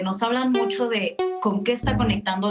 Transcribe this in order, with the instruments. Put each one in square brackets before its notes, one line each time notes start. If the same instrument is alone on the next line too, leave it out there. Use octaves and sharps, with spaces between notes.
[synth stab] G4
F#4
[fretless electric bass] A#1 G#2